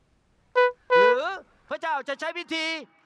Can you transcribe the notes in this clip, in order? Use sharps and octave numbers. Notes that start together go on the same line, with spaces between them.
B4
B4